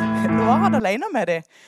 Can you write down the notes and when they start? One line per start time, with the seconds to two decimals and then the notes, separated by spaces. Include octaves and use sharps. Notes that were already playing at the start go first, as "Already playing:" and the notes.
Already playing: A2 E3 G#6
0.29 A2 E3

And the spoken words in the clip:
Da var han alene med dem.